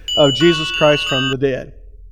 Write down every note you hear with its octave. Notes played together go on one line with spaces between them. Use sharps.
F#7
F#7
C#6 F#6 F#7
F7
D#6 G6 F#7